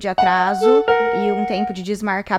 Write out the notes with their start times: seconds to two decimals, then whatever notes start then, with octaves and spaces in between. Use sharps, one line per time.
0.18 F#5
0.61 A4
0.88 A#4 F#5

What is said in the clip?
de atraso e um tempo de desmarcar,